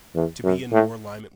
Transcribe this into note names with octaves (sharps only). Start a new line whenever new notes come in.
E2
F#2
A2